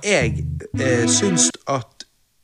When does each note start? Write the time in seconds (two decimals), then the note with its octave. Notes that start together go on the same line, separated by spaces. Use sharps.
0.21 E2 C3 D#3
0.74 G#2 B3 C#4 E4